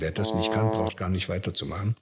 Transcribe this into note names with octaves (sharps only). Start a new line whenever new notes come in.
A2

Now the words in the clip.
Wer das nicht kann, braucht gar nicht weiterzumachen.